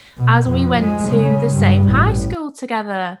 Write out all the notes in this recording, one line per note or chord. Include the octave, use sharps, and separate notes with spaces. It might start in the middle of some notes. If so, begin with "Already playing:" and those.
B2
F2
G#3
C#3
G2
A1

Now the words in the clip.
as we went to the same high school together.